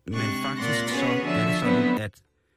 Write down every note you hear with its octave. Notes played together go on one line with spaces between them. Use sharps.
C3 G#3 D4 C#6 F#6
A#2 D5 F#5 C6 A#6
B3 C#4 F#4 G#4 B4 C#5
D3 F3 E5 A5
D3 F#3 B3 C4 B4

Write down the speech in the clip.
Men faktisk så er det sådan, at